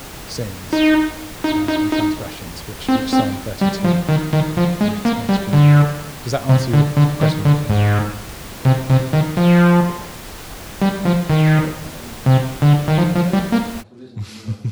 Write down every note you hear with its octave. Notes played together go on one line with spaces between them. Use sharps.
D#4
D#4
D#4
D#4
C4
C4
G3
F3
D#3
D#3
F3
G#3
A#3
G3
D3
C3
D3
D3
D#3
D3
G#2
C3
C3
D#3
F3
G3
F3
D#3
C3
D3
D#3
F3
F3
G3
A#3